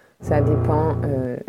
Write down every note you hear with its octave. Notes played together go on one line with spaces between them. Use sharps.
A#1 F2